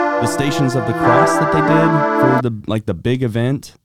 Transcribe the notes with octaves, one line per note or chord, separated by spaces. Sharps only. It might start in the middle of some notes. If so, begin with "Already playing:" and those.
Already playing: D4 F4
E3
E3
E3
D4 E4 G4
D4
A3 E4
D4
A#3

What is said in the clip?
the Stations of the Cross that they did for the like the big event?